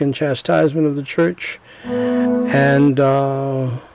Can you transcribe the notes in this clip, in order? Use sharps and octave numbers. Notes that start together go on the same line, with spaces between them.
A2 A3 B3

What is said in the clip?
and chastisement of the church and uh,